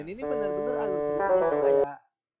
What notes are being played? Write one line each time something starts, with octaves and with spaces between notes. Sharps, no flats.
D3
G3
F#3
E3
D3
C#3